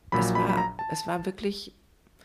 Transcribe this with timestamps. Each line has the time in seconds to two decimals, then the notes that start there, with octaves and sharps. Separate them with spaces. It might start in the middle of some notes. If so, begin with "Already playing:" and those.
0.12 A#1 A#2 F#3 B5
0.35 B5
0.49 B5
0.57 A#5
0.79 A5